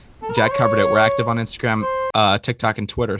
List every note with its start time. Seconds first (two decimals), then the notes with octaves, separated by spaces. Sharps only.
0.22 A4
0.30 A#4
0.37 B4
0.44 C5
0.52 C#5
1.82 C5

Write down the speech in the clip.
Jack covered it. We're active on Instagram, uh, TikTok, and Twitter.